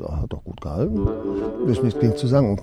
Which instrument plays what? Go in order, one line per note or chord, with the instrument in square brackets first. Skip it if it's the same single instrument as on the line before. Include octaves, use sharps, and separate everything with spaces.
[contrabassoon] G2
A2
G2
G2
A2
B2
C3
D3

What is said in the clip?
äh, hat auch gut gehalten. Ist nichts gegen zu sagen. Und